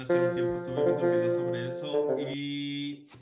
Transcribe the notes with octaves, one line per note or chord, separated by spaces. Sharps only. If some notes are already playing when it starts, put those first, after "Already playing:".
F3
D3
F3
F3
D3
C3